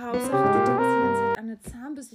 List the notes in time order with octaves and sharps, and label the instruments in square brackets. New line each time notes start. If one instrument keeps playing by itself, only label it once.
[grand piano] B3
C4
[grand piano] C#3 C#4 [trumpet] G4
[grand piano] G#2 G#3
A#2 A#3
B2 B3
[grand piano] C3 C4 [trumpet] A#4
[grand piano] G2 G3